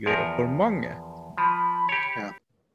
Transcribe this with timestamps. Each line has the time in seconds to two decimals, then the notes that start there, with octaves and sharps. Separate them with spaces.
0.06 E2 F3 A#4
1.38 F3 B5
1.89 G4 C#5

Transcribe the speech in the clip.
greie for mange. Ja.